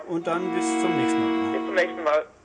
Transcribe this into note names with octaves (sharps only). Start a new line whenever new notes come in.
A#3 E4 F#4 F#5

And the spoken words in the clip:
und dann bis zum nächsten Mal wieder. Bis zum nächsten Mal.